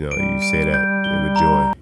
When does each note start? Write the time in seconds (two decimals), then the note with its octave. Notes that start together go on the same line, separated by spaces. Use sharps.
0.11 G3 D7
0.42 D7
0.74 G6
1.04 G7
1.36 A#5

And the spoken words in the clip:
know, you say that with joy,